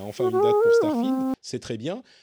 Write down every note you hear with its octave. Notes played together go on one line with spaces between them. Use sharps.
F#4
F#4
G#4
A#4
D#4
A#3
C4